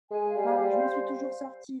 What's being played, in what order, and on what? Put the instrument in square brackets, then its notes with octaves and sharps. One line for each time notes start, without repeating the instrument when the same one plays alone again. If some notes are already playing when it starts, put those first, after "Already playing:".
[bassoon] G#3 [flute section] G#5
[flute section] F5
[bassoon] G3
[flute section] C5
[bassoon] G3
[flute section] C5